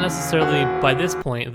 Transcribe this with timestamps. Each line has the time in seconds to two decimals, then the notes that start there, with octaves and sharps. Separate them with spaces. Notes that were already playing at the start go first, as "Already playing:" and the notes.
Already playing: D#2 C#3 E3
0.41 F#4